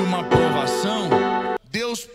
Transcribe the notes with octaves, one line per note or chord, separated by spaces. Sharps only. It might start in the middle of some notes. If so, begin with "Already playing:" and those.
Already playing: G3 B3 F#4 A4
G3 B3 F#4 A4
G3 B3 F#4 A4